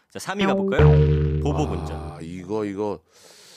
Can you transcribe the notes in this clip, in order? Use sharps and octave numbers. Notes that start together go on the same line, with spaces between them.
G3
D#2 D3